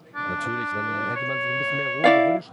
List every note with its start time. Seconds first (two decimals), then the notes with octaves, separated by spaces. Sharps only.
0.15 D4
1.15 C#5
2.04 E4 D5 F5